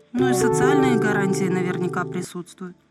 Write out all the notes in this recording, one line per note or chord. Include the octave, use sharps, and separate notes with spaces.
C3 F#4
A4
D#3
G4
C3
D#3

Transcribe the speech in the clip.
Ну и социальные гарантии наверняка присутствуют.